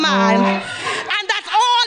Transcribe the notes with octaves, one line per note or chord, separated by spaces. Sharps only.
G3